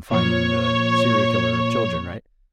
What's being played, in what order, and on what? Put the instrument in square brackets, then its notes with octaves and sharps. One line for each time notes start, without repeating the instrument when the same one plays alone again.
[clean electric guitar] A#2 F3 [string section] C#5